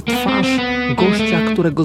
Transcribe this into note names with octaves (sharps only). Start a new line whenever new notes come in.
A#3
B3
C4
C4
B3
A3
G#3
A3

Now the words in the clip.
twarz gościa, którego